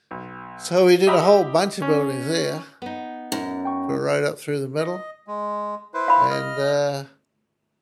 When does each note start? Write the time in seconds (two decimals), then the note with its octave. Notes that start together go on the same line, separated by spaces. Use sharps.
0.11 B1
1.07 G4 D#5 E5 A#5 B5
1.82 C#4
2.82 B3 D#4
3.32 F#2
3.65 G5 C#6
4.78 D#5
5.27 G#3
5.94 E4 B4 C5
6.08 F5 B5
6.30 D#5 F6